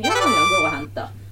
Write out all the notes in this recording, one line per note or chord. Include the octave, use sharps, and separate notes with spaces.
G5
A4
B4
D5
D6